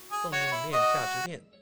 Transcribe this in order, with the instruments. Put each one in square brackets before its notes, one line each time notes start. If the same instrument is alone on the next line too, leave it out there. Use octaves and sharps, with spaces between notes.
[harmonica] G#4
[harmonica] F#4 [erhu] C#5
[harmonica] F#4
E4
[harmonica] F#4 [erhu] D#5